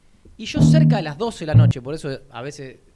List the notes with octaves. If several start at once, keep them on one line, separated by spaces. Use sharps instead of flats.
D#3 F#3 A#3 C#4
A#2 F3 C4